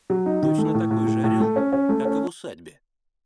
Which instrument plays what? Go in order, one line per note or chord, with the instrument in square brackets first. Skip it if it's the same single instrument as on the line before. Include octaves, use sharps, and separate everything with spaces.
[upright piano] F#3
D#4
D#3
A3
A2
A2
A2
A2
A3
C#4
C#4
A3
C#4